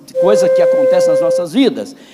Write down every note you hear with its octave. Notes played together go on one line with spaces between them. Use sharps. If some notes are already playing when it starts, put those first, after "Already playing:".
C5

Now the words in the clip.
coisas que acontecem nas nossas vidas.